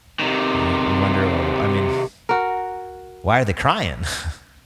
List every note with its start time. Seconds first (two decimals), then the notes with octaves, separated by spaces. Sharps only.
0.19 C3 D#3
2.29 F#4 A#4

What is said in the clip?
You wonder, oh, I mean, why are they crying?